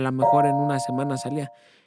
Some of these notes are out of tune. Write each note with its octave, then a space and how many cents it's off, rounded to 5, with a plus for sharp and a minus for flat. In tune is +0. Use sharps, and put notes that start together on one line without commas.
D5 +0 F5 +0 A#5 +0